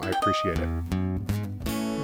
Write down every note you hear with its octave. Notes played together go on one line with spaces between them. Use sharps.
E4
G5
D#5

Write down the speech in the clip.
I appreciate it.